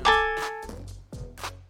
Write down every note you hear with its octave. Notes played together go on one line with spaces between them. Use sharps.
A4 G#5 D6